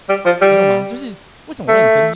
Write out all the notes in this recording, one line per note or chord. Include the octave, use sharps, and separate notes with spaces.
G3
F3
G3
A3